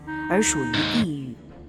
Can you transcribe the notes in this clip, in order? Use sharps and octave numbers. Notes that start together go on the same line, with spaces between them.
D#4
D#2 G#2